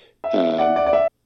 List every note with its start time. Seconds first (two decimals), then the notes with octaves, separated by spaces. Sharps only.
0.24 E5
0.58 D5 F#5
0.76 D5
0.86 D5
0.93 E5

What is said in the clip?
um,